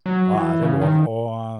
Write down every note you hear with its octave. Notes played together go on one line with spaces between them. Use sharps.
F#3
E3
C#3
D#3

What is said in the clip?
Da er det lov å,